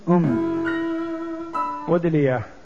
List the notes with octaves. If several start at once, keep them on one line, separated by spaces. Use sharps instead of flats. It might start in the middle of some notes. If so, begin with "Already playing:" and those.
F#2 C#3 E4
F6 F#6 A#6
D4 B5 E6